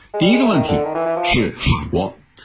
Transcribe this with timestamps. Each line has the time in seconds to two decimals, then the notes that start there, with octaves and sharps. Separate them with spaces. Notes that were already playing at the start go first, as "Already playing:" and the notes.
0.14 G#3
0.22 G3
0.33 G#3
0.43 A3
0.53 D#3
0.68 D3
0.85 D#3
0.95 E3
1.05 E3
1.16 F3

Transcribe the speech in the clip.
第一个问题是法国，